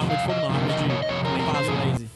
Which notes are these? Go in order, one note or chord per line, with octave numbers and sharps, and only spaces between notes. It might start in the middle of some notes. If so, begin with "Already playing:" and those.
Already playing: F2 C3
F5
D#5
F2 C3 D#3 A#3
D#5
C#5
D#5
F2 C3 C#5
A#4
A#4
C5
F2 C3 G#4